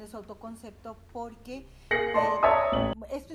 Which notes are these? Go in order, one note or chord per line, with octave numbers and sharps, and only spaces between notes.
A#3 G#4 A#6 C7 C#7 F#7
D5 D#5 A5 C6
C#5 D5 E5 A5 A#5 D#6
A1 F#7